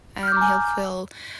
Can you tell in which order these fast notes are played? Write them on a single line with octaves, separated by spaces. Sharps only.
F6 G6 D6 A#5 G#5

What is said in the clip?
En heel veel...